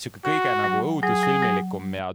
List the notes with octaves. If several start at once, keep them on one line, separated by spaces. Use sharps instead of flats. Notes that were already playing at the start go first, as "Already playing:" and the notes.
F#4
F#3
F#3 G#4
F#3
F#3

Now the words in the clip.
niisugune kõige nagu õudusfilmilikum ja